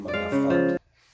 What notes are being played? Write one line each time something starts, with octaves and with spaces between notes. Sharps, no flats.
D5
G#3 F5
C#3
F3